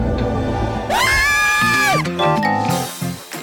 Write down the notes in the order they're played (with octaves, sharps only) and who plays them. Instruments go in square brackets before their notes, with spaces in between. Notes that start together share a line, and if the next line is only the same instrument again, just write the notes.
[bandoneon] F4 G4 [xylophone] D5 E7 [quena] A5
[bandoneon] B3 C4 [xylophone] G#5 A#6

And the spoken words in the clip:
it?